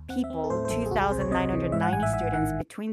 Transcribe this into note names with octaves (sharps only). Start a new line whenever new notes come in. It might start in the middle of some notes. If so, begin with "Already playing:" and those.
Already playing: D#2
C4 F#5
E5
C4
A4
A2 C5
C5
A1 A4
G#4
C#2 F#4
G#4
C3 C5
C#5
C3 D#5
E3
G#2 E5
F#5
A1 G#5
E5
G#2 E5
D#3 F#5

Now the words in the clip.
people, 2,990 students between